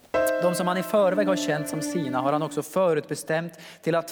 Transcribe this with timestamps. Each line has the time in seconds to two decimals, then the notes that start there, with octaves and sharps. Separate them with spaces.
0.14 D#4 C5 E5
1.02 D4